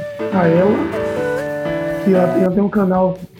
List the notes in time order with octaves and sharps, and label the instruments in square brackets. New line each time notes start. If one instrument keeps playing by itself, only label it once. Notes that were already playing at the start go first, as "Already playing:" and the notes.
Already playing: [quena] D5
[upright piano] A2 A3
G2 G3
G2 G3
E2 E3
A2 A3
[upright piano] A2 A3 [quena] E5
[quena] D5
[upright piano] D3 D4 [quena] B4
[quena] D5
[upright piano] E3 E4
[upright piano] B2 B3 [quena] E5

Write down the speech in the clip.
a ela, que ela tem até um canal,